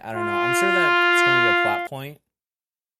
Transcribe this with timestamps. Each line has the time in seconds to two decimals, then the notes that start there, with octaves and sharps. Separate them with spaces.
0.16 F4